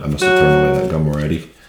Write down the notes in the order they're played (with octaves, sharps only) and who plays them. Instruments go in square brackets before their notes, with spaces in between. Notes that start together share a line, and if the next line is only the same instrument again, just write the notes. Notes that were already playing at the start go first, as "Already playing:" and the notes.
[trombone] F#3 [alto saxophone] F#4